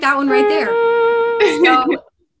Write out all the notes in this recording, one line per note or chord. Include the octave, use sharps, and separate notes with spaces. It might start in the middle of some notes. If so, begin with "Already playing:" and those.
G#4
A#4